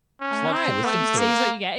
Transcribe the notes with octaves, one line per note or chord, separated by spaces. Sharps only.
C#4
C4
A3
A#3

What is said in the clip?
I Just don't know what listen you to see it. is what you get.